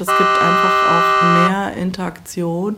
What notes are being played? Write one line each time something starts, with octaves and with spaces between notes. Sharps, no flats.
G4 D#5 C6 E6 F#6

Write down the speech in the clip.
es gibt einfach auch mehr Interaktion.